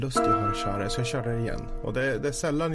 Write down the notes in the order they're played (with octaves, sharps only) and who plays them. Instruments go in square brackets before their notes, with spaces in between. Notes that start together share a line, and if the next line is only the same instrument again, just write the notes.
[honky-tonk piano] A#3 E4 E6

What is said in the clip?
lust jag har att köra så jag körde det igen. Och det, det är sällan